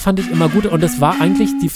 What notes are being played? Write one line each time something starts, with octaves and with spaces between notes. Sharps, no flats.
B3
B3
A#3
G#3
A#3
B3
C#4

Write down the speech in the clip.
fand ich immer gut und das war eigentlich die,